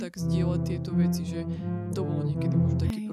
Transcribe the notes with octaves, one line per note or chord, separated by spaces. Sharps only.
E2 C3 E3
F2 C3 F3
E3
G#2 F3
D3
F2 C3 E3